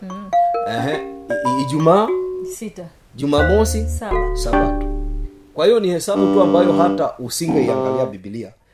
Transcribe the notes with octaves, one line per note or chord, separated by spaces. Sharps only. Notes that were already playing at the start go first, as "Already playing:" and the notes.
C#6
F5
A#4
C#4
G4
D5
B5
C#6
F#4
D#2 D4 C5 F5
D1 F#4 A4 F5
D4 G4 D5 G5
G2
D1
C3